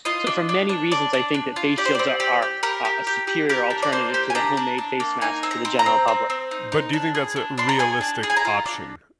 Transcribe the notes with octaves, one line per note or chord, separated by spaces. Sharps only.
F4 D#5
D4
D4
D4
D4 D5
D4
D4
F4
G4 D5
C5
C4 D5
G4
G4
G4 A#4
G4
G4
G4
G4 A#4
D4
D5
A#3 C5
G4
G#5
D4 A#5
D4
D4
A#3
D#4 G#5
C4
A#5
C4
A#5
C4
C4
C4
D#4
D#4
D4
G#4
D4
D4 C6
A#5
G#4 G#5
D4
G#4
G#5
A#5
F4
D4